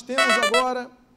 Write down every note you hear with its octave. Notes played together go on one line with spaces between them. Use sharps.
F#4 E5
E5
D5
E5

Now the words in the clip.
temos agora